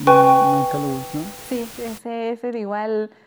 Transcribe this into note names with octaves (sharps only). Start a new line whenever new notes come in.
B4 G5 G#5 C#6